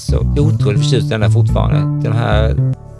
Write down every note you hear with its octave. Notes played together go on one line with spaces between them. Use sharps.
C#2
B1
A2
C3
D3
A2
A#1
D3
C#2
C3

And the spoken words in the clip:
så otroligt förtjust i den där fortfarande. De här